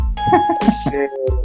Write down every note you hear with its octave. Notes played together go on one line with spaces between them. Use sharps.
G#5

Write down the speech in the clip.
Entonces,